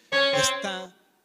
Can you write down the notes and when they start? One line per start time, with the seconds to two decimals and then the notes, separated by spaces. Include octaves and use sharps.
0.13 C#4 C#5
0.33 C4